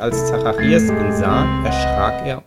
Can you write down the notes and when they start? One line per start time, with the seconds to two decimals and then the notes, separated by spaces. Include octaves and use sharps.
0.11 C3 E4 A4
0.58 F2 A2 A3 G#6 A6 C7
0.88 G#3 G4
1.30 C#2 C4
1.67 B4 D#5 F#5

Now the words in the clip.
als Zacharias ihn sah, erschrak er